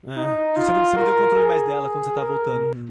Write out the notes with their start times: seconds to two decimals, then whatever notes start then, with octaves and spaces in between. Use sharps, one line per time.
0.16 D#4
0.57 F4
0.96 A#4
1.36 G#4
2.17 A#4